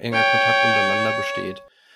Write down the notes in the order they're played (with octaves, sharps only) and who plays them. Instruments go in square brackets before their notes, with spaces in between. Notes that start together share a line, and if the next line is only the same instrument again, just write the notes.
[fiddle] C#5 [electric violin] G5